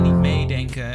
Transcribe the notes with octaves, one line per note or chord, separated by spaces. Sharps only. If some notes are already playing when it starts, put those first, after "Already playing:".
Already playing: F2 C3